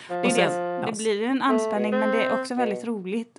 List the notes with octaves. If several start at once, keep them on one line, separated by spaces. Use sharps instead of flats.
F3
A3
B2
C4
B2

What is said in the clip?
Det, sen, det, det blir en anspänning men det är också väldigt roligt.